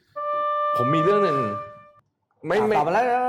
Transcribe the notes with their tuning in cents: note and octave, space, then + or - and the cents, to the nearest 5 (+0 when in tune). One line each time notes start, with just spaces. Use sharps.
D5 +10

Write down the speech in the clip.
ผมมีเรื่องหนึ่งไม่ไม่ตอบมาแล้ว